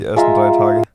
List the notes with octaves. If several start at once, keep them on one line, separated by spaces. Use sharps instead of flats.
G#3 F4 E5 A#5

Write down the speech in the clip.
die ersten drei Tage.